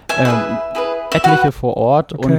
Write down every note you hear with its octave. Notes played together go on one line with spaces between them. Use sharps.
E5 G#5
E4 G#4 B4 E5
E4 G#4 B4
E5
F#4 B4 F#5